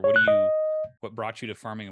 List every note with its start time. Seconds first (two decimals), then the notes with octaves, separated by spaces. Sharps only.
0.04 C#5
0.16 F#6
0.28 D#5